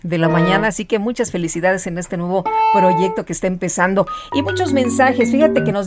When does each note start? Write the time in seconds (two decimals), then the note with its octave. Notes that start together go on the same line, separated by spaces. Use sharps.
0.22 E3 E4 A#4 D#5
2.46 A4
4.07 D#6
4.32 G2
4.49 F#4
4.68 A#3
4.85 C#4
5.07 B4
5.21 A#3
5.41 G4
5.57 D#3